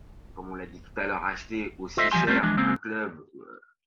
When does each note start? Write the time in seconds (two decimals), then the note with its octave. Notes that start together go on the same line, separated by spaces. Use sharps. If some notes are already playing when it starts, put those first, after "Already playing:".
1.97 F4 A4 C5 D#5 E5
2.11 E3 F3 G3 G#5 C6
2.27 G3 A3 C4 C#4 C5
2.43 E3 F3 G#3 D4
2.57 C#3 G#3 A#3 C4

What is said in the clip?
comme on l'a dit tout à l'heure, acheter aussi cher un club euh,